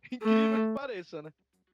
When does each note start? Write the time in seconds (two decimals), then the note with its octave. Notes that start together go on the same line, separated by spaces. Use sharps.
0.22 A3